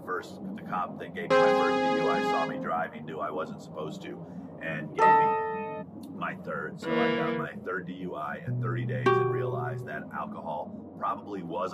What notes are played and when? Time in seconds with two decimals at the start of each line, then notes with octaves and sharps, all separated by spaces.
1.30 C4 G#4 C5
4.98 A4 D#5
6.84 E3 A#3
8.47 B2
9.06 F#4 G4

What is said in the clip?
first the cop that gave me my first DUI saw me driving, knew I wasn't supposed to, and gave me my third. So I got my third DUI in 30 days and realized that alcohol probably was